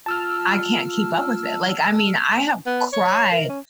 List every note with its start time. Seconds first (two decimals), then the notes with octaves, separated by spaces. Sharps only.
0.06 F4 A5 E6 F6
2.66 B3
2.93 C#5
3.32 A#4
3.49 C#4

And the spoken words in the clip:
I can't keep up with it. Like I mean, I have cried